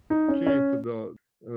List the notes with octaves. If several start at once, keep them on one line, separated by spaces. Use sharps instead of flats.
D#4
C#4
C#4